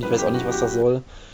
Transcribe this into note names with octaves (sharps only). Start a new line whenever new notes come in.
G1 F#2 E3 B4
G4
F#4
G4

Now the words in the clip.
Ich weiß auch nicht, was das soll.